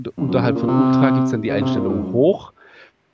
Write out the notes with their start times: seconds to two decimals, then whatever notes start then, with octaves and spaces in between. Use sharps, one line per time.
0.17 F2
0.28 F#2
0.41 C#3
0.55 A#2
0.68 C3
1.48 C#3
1.61 C3
1.75 A#2
1.89 G#2
2.01 F#2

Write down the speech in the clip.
Unterhalb von Ultra gibt es dann die Einstellung hoch.